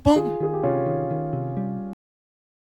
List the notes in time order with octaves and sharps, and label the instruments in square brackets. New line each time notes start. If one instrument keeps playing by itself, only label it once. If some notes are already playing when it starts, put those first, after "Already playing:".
[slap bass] D#3 [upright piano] F4 G#4
[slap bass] D#3 [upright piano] G#4
[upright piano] G4
[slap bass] C3 [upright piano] C#4 F4
[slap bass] D#3
D#3
C3
G3